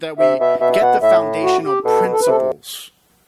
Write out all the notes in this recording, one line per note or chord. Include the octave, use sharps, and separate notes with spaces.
C3 E5
B2 E5
B2 E5
E5
B2 F#5
A2 E5
F#4
G4
B2 A4
A4
B4
C3 A4